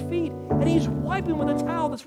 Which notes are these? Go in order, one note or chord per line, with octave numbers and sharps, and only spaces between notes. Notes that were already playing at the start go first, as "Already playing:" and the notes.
Already playing: F#2 D3 B3
E1 D2 D3
B2 B3 D4